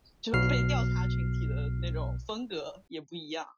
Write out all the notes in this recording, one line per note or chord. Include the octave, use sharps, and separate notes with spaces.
B1 B2 F6 C7